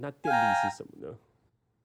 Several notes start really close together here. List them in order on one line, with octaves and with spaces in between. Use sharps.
G#5 F5 G5 A#5